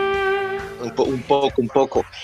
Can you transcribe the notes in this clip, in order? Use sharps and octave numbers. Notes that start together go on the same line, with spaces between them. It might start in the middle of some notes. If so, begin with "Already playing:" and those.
Already playing: G4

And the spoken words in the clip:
Un, un, poco, un poco.